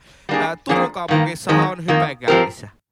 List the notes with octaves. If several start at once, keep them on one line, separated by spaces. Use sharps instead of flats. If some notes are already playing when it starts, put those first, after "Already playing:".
G3 A#3 D4 G#4
F3 A#3 D4 G#4
G2 D#3 A#3
F2 D#3 G#3
F2 D#3 A#3
F3 C4 G4 A#4